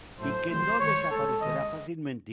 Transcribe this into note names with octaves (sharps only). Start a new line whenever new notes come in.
A2 F#3 A3 C5
C3 D#3 F#3 A3 C5
D#3 G#3 C#5
A2 G#3 A4
D#3 G#3 D#5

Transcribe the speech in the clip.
y que no desaparecerá fácilmente.